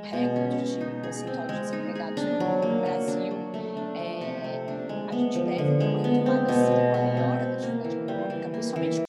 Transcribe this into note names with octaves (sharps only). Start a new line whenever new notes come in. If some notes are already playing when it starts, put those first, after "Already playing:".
Already playing: G#3
B2
C#4
B2
D#4
G#4
C4
G#3
D#4
G#4
D4
F#3
A#3
F#3
D4
F#3
A3
D4
F3
C3
A3
D4
G#3
B3
F3
D3
G#3
B3
C4
B2
G#3
B2
C4
B2
A#3
E3
G3
E3
A#3
E3